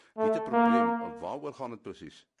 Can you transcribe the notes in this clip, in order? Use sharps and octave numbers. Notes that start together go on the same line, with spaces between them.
A3
A#3